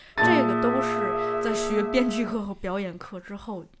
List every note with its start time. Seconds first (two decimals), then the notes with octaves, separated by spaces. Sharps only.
0.18 A#2 G#4 E5 A5 A6